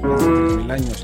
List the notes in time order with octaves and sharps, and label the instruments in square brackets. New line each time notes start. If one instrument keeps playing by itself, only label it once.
[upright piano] C#3
B2
E3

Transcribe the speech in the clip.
más de 3.000 años.